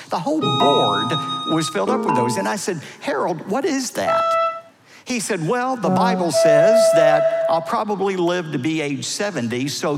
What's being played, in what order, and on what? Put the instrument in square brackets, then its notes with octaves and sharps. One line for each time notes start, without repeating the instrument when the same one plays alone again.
[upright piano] C3 E3 G#4 [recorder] D#6
[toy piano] F5 A5 B5
[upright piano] A3 F4 A#4 [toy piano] G#4
[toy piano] A5 B5
[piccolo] E5
[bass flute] F#3
E5